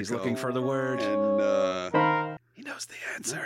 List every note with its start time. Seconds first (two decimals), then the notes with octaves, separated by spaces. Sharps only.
0.22 C3
0.61 C#4 C#5
1.94 D#3 A#4 C5 F5 B5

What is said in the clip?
He's looking for the word. and uh, he knows the not answer.